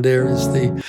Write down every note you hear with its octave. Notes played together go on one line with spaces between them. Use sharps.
E2 C#3 F#3 A3 C#4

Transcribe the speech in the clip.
there is the,